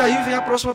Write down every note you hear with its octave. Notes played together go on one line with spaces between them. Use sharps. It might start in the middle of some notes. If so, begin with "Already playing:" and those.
Already playing: F2 D3 G5 G#5
F#5